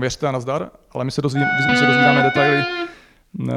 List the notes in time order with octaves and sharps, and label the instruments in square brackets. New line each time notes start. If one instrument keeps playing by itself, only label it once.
[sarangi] F#5
[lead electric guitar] B3
F4